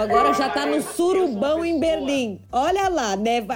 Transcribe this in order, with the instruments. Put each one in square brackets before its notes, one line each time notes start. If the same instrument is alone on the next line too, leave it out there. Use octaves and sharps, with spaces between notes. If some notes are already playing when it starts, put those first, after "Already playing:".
[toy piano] G#4 F5